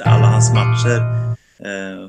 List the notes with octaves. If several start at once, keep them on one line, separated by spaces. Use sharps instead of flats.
D#1 A1 A#2 G3 F5 A5
C6 D6 D#6 F6 F#6 C#7
D#5